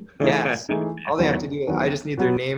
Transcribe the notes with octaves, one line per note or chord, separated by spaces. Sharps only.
E3 A3 D#4 G#4
E3 A3 D#4 G#4
E2 D#3 F#3 B3 F#4
E2 D#3 F#3 B3 F#4
B2 F#3 B3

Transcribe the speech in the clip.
yes, all they have to do. I just need their name